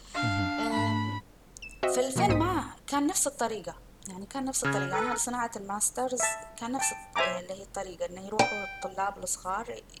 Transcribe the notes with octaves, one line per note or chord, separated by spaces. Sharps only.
D4 F5
G#2 A3 B5
E7
C4 F#4 D#5 E5
B2 F3 A#3 D#5 C#7
B1 G#2 C4 D#4 D#6 B6
C#3 F6 G#6
A4 B4 A#5
E5 A5
G5 A5
C5 E5 G#5 A#5 D6
G5